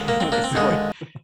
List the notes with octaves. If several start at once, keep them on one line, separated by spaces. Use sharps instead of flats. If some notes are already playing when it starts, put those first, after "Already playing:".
Already playing: D#2 D3 G#3
A#3
C4
A#3 D4
C4
D#2 D3 G#3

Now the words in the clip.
なんかすごい